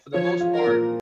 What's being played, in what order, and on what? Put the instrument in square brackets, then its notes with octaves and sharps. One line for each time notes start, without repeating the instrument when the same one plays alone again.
[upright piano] F3 [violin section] C#5
[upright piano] F4
[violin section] A#4
[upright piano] A#2